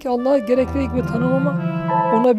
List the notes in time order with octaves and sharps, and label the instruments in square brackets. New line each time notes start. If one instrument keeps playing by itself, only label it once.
[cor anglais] D5
[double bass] E2 [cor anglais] G3
[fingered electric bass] D3 E3 G3 [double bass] F3 [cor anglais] F4
[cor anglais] E4
[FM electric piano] C5 A5 B5